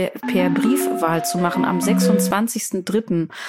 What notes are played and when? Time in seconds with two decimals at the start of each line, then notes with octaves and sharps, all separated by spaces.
0.23 B3
0.39 C#4
0.65 F#4
0.80 F5
1.14 F5
1.38 C#5
1.54 C4
1.83 F#3
2.01 B4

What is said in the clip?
per Briefwahl zu machen. Am 26.03.